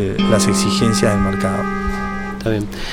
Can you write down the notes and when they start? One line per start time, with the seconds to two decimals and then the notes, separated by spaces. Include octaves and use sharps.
0.19 A#2 G3 A3 C4 D#6
0.77 G4 G#4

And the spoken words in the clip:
las exigencias del mercado. Está bien.